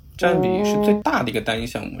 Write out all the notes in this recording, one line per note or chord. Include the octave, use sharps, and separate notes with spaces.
F#3
G#3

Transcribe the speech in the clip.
占比是最大的一个单一项目。